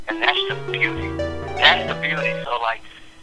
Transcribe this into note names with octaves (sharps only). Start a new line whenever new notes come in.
E4
F#4
G4
C#3 A#4
F#4
C#3
E4
E2
G4
E2 D5
C#3
G5
F#5
A#3 E5
C#5
E3 D5
E3
C#5
B4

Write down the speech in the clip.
and that's the beauty. That's the beauty. So, like,